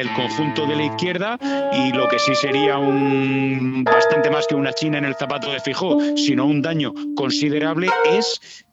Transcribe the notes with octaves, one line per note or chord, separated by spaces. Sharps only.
A2 A5
C#4
D5
G#4
A#4 E5 A5 D#6 G#6 A6
D4
A#4 C5 F#5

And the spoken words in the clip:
el conjunto de la izquierda y lo que sí sería un bastante más que una china en el zapato de Fijó, sino un daño considerable es